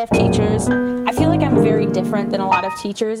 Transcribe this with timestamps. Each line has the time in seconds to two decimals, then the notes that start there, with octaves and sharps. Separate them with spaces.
0.11 E1 A#1 F#2 A#3 D#7
0.67 B3 G6
1.17 G#1 D#3
1.51 A#2 D3 E3 G3 G#3 A#3
2.52 A#5 D#6 D#7